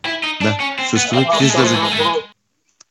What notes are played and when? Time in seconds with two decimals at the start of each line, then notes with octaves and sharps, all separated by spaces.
0.06 E4
0.23 D#4
0.42 D4
0.60 C#4
0.79 C4
0.97 B3
1.14 C4
1.33 G#3
1.41 A3
1.49 G#3
1.57 A3
1.66 G#3
1.74 A3
1.83 G#3
1.91 A3
1.99 G#3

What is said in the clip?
Да, существуют. А Есть даже... Вопрос.